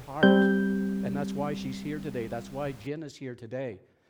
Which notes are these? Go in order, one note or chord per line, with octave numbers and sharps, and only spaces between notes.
G3 C4 G6